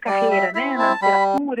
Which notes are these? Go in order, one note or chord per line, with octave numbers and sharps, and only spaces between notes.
G3 D5
E5
C4 E4 E5
A5
G3 B5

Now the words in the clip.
carreira né, na literatura.